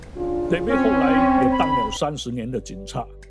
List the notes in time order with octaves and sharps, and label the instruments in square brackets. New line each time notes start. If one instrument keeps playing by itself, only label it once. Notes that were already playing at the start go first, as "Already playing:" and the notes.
[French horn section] C#3 D4 F4
[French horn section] C4 [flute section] C#4
[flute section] B5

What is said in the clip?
David 后来也当了三十年的警察。